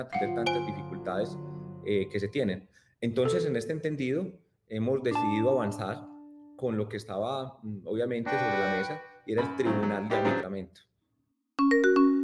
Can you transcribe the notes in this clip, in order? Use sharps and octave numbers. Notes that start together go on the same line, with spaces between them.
G1 D3 F3 F#3 F5 F#5
F4 C5 G#5 D7
A4
D4 A5
D4 F#4 B4 G5
F#2 B5
C#3 F#3 A3 C4
F#3
G3 D#4 E4 G4 B4 C5
C#3 F3 F#3 B3 C4 D4